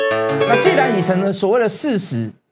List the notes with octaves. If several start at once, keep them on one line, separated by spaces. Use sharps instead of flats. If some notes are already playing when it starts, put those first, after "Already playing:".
Already playing: A4 C#5
A2
C#3
A4 C#5
G3
G4 B4
E3 F#4 A4
E3
A3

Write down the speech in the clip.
那既然已成了所谓的事实，